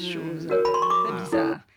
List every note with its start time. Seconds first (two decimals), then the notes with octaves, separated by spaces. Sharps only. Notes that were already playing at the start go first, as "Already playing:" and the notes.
Already playing: E4
0.50 F#4 A#4 C#5
0.65 B5
0.74 C6
0.82 C#6
0.90 D6
1.32 E4 A4 C#5